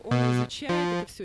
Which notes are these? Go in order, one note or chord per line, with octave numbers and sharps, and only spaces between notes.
B2
F3